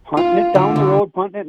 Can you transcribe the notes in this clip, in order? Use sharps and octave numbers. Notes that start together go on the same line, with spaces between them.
F4
D3
D3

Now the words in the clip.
punting it down the road, punting it.